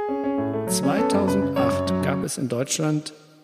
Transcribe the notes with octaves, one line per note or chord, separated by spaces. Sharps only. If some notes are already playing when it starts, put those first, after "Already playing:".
Already playing: G#4
C#4
C#4
A2
A3
F#3
C#4
B3 A4
F#2
C#3 B4
C#3
F#2 C#5
F#2
F#3
C#3